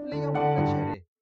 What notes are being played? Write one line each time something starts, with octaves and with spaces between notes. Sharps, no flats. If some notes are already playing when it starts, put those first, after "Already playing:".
Already playing: D4
D3
D3 D5 F#5
G2